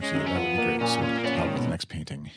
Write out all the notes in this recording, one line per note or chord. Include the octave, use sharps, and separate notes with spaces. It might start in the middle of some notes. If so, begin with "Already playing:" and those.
Already playing: G#3 C#4
F#2
C#4
F3 B3
A#3
A#2 C#4
A#2 C#4
A#3
B3 C#4
F3
G#2 D#3
B2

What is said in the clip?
to you. That would be great. So to help with the next painting.